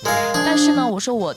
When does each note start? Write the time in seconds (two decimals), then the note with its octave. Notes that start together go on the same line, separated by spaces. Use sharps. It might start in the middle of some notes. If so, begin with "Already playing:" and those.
0.05 G#3 A#4 F5
0.34 F3 D4 G#4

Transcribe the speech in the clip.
嗯。但是呢，我说我。